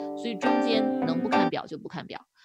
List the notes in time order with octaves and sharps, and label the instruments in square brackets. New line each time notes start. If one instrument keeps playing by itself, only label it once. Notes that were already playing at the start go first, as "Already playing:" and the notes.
Already playing: [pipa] D3 G3
[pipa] D3 G3 D4 G4 [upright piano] C4
[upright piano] C4
B3
[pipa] D3 G3 D4 G4 [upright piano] B3